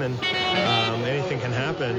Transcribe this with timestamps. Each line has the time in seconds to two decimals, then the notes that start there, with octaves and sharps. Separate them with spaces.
0.23 F#4
0.34 F#4
0.45 F#4
0.55 F#3
0.66 G4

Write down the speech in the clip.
and um, anything can happen.